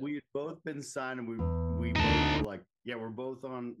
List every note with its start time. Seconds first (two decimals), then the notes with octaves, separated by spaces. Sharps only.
1.39 E2
1.96 D2 D#4 A5